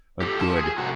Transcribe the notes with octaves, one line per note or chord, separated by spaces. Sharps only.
G4 A4
F4 A5
G#4
C2 F#4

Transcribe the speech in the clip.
a good